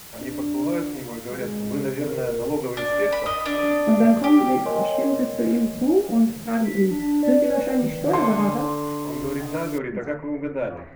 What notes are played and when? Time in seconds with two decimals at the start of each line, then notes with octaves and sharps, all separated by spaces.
0.18 D4
0.88 F4
1.30 G#3
1.72 C3
2.06 A#4
2.77 D4
3.12 B5
3.26 D#5
3.46 D4
4.24 G4
4.65 A#4 C#5 D#5 G#5 C6
6.65 B6
6.90 D4
7.23 D5
7.43 B4
7.81 D#3
8.13 D3 C6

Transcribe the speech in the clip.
Они подплывают к нему и говорят, вы, наверное, налоговый инспектор? Und dann kommen die, stimmen sie zu ihm zu und fragen ihn, sind Sie wahrscheinlich Steuerberater? Он говорит, да, говорит, а как вы угадали?